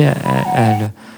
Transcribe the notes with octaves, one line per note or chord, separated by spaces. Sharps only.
B5
A#5
F#5
G5
F#5